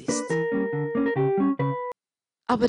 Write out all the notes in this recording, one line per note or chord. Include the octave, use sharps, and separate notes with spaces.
A#3 D4 B4
E3 A#4
G3 A#3 C#4
D3
A#3 C#4
A#4
C#3 G4
G3 C#4
C#3 B4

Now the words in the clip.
ist. Aber